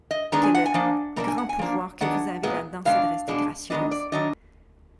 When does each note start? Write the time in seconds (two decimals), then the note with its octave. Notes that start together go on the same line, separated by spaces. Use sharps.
0.11 D#5
0.32 D#3 G#3 B3 D4 A#5
0.43 G#5
0.54 F#5
0.65 G#5
0.74 F3 A#3 D4
1.16 B2 A#3 D4 A#5
1.28 G#5
1.38 F#5
1.49 G#5
1.59 F3 A#3 D4
2.00 D#3 G#3 B3 D4 F#5
2.43 A#2 G#3 B3
2.85 B2 G#3 D4 F5
3.28 B2 G#3 D4
3.70 D#3 G#3 B3 D4 D#5
3.91 D5
4.12 D#3 F#3 D4 D#5